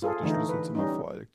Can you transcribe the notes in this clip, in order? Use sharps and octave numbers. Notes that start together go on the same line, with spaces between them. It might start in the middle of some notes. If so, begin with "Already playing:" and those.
F4 G#4 A4
D3 E3 A3 D#4
B4
G3 C#4 D#4